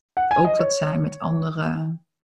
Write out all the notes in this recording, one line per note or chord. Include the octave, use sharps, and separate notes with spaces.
F#5
G#5
D#5
C#5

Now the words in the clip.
ook dat zij met andere